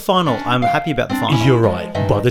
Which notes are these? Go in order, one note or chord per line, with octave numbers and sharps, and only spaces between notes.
C#4 D4
F5 G5
C4 D4
C#4 E4 G#5
F3 G#3
G2 D#3 D#5 E5 G#5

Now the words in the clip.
final, I'm happy about the final. You're right. By the